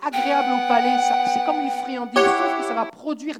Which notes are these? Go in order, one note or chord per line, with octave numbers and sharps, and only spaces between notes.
B3 F#5 G5
E4 G4 C#5 F#5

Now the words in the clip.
agréable au palais, c'est comme une friandise, sauf que ça va produire